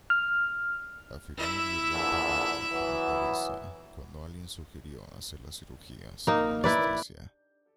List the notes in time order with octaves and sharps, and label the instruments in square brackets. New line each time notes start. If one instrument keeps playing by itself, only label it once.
[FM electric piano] F6
[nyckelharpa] E4 E5
[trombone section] A#1 E2 D3
E3 F#3 B3
[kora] A#3 D#4
E4 B4 D5